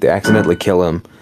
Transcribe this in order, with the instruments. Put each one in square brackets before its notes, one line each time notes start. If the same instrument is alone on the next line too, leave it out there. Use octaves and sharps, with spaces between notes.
[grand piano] G#2 F3 A3 C#4 F#6